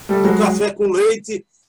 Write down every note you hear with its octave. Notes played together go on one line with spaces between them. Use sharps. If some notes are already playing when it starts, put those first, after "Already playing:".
G3 A3
F#3 G#3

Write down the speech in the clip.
do café com leite